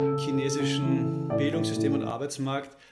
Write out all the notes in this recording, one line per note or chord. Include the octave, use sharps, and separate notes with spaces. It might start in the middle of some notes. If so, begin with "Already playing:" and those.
Already playing: C#3 A4
C#3
C#3
C#3
E3
C#3
A2 D5
A2
A2